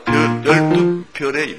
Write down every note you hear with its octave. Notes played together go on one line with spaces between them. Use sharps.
A#2
D#3
F3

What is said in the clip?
별, 열두 별의